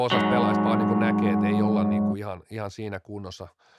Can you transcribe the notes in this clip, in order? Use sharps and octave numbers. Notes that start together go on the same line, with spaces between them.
G#2 F#3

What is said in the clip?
osasta pelaajista vaan niin kuin näkee, että ei olla niin kuin ihan, ihan siinä kunnossa,